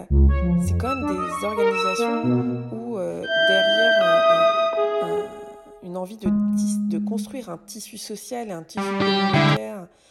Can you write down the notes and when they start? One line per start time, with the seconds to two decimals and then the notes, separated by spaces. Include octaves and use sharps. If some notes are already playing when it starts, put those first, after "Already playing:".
0.10 C#2
0.29 C#5
0.41 F3
0.64 F2
0.83 E6
1.01 D4
1.17 D#5
1.31 C#6
1.56 A#4
1.71 E6
1.98 A#3
2.23 B2
3.28 E5 G6
4.05 D#6
4.76 G#4
6.26 G#3
8.77 G3
9.02 G4
9.34 D3 G#3 E4 G5